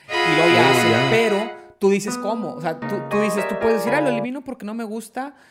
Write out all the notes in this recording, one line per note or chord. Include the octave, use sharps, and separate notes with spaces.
F4 G#4 D#5 F#5 B5 E6
B3 D#6
C#3 A#3 D#4
G4 D#5 G#5 C6 C#6 D#6
D#4 G4 A#4 C#5 D5 E5
F4 G#4 A#4 D5 G#5
D3 F5 G#5 B5